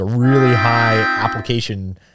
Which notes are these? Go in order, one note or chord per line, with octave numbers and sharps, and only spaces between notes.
C4 D#4 F4 E5 G5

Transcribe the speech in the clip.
a really high application